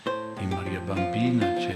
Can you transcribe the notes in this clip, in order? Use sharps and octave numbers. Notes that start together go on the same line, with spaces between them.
A2 C5
A2
G4
F3
F3 F4
F3
F4
F3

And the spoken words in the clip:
In Maria Bambina c'è